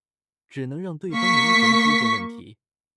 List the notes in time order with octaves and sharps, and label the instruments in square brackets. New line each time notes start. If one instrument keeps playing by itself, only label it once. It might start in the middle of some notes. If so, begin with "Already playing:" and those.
[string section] A#3 C#6 B6